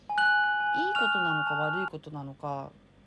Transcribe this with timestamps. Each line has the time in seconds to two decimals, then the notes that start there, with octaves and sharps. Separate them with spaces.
0.10 G#5
0.18 F#6 F#7
0.26 G#5
0.44 F#6
0.60 G#5
0.78 G#5
0.95 C#6 F6 F7
1.12 G#5
1.30 C#6
1.47 A5
1.64 F6